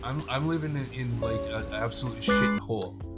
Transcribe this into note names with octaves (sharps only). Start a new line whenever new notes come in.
D#2 C#5
A1
G#3 B4 D6 F#6 A6 C7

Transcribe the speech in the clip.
I'm, I'm living in, in like an absolute shithole.